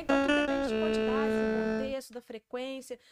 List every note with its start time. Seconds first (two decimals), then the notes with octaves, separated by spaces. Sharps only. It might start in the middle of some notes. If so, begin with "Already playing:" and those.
0.09 C#4
0.28 D4
0.48 C#4
0.68 A3